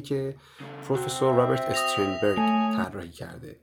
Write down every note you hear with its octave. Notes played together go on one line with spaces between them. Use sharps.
C#3 A3
C3 C4 F#4
E5
D#6 A#6 F7
A3 C#5 G#5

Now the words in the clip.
که پروفسور رابرت استرنبرگ طراحی کرده.